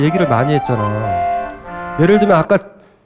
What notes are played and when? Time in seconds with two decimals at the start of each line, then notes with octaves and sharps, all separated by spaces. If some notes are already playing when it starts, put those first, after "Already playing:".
Already playing: G3 C4 A4
0.09 F5
0.16 D5
0.28 F5
0.41 F5
0.53 G5
0.65 A3 D4 G4 C5 A5
0.78 C6
1.02 F5
1.63 F3 D4 F4
2.13 F5